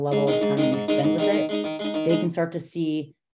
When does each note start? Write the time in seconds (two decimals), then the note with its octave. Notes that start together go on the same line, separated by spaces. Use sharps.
0.12 G#2
0.27 D#3 G#3 D#4
0.42 G#2
0.57 D#3 G#3 D#4
0.72 G#2
0.88 D#3 G#3 D#4
1.03 G#2
1.18 D#3 G#3 D#4
1.33 D#3
1.49 G#3 D#4
1.64 D#3
1.79 G#3 D#4
1.94 D#3
2.10 G#3 D#4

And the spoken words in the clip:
level of time you spend with it they can start to see